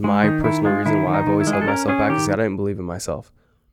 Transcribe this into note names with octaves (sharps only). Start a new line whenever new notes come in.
G#3
D#3 D#4
D#3 E4
G#3 F4
D#3 E4
D#3
D#4
D#3
E4
G#3
G#4
A4
C#4 A#4
C#4 G#4
D#3 G4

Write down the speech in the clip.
My personal reason why I've always held myself back is I didn't believe in myself.